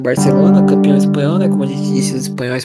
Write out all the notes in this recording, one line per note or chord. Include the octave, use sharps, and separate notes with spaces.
D3 G3